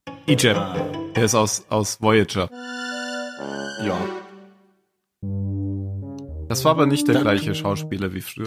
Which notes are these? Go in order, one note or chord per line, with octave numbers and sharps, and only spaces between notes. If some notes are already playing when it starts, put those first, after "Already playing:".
C#4
F#2 B2 D3
A#1 D4 C5 F5 B5 D#6
G2 D3 D#3 C4
E4
C#5 D5 F#5 G5 A#5 B5
B3 F6 F#6 A6
D5
C#2 C#5 F#6 G6
A2 G3 F#4
G2
C#3
D#2
C3
D4
D#3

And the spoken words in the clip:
Egypt. Ah, Der ist aus, aus Voyager. ja, Das war aber nicht der Da- gleiche Schauspieler wie früher.